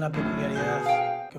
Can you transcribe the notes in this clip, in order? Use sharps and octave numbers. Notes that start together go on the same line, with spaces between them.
A1 F#2 A2
B2 G#4 G6
F5 G5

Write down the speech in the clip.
una peculiaridad que